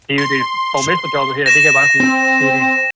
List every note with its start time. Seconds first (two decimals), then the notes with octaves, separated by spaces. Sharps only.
0.18 C6
1.46 A#6 E7
2.00 C4